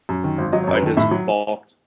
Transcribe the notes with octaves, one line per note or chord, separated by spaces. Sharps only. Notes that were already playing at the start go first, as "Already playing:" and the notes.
F#2
D#3
G#1
F#3 D#5
C#5
F#2
B4
D#3 A4
A2 E5
F#3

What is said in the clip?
I just balked.